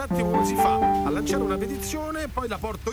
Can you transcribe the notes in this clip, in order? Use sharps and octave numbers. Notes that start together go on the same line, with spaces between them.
F3
G2 A5
A3 G5
G2 G5
D3
G3